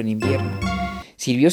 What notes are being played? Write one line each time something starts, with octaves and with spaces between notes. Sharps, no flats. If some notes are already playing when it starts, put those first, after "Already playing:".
G2 F4 E7
C#2 F#3 G3 F5 C#6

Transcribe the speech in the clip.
en invierno. Sirvió